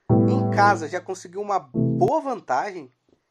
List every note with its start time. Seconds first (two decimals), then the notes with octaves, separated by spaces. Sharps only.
0.09 A2 G3 B3
1.74 C3 E3 A3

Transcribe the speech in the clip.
Em casa já conseguiu uma boa vantagem.